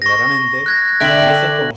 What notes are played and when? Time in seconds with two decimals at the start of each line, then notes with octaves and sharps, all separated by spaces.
0.02 C#6 A#6
0.66 F#6 G#6 A#6
1.00 D3 E5 G5 F#6 F#7